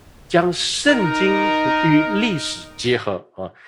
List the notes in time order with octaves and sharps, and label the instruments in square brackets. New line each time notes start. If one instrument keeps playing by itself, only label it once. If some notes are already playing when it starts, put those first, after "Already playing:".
[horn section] D#4 A#4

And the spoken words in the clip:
将圣经与历史结合啊！